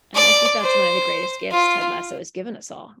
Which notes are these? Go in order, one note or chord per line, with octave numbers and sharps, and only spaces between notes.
D5
C5
F4